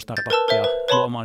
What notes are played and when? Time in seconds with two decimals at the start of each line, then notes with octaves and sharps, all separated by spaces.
0.17 G6 A6
0.30 A#4 B4 A5 E6
0.48 A#4 C5 E5
0.64 B4
0.88 B4 C#5 A5 B5 C6